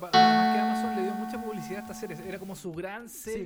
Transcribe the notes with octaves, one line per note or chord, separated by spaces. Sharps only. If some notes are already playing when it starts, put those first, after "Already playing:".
A3 F#4